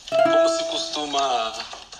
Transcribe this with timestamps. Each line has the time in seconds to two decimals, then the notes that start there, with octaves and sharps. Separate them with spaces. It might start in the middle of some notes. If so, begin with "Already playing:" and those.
0.12 E5
0.19 F5
0.25 E4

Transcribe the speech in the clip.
Como se costuma